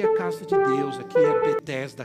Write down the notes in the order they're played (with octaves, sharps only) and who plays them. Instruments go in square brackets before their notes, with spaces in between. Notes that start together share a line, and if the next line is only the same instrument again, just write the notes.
[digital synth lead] A4
G4
B4
A4
A4